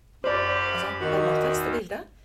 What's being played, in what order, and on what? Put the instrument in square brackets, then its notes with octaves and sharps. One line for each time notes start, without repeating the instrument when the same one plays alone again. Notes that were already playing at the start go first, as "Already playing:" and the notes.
[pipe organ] F#2 G4 B5 [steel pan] C5 D5
[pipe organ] E2 [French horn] D#3 [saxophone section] F#4